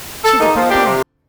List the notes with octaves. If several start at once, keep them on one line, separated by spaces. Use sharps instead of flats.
A4
G#3 A#3 D#4
F3
A#2 D4 G4
C3